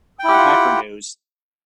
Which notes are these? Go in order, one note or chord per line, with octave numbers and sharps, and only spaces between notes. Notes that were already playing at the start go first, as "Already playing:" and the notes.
E4 F4 G4 F#5 G5